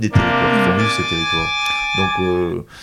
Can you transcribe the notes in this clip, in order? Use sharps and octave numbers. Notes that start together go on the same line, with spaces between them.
C3 A#3 D4
G#5 D6 A6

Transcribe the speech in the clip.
des territoires, qui font mmh. vivre ces territoires. Donc, euh,